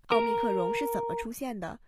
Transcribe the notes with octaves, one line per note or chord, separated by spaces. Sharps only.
A#4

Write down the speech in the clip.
奥密克戎是怎么出现的？